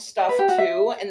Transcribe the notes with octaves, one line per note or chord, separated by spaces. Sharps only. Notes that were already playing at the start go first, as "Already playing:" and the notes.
D#5
B4
G4
F#4
E5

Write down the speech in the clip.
stuff too and